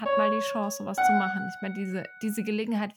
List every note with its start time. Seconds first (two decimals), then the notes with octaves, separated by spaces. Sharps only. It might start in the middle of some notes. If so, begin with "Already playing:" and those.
0.06 C#5
0.98 F#5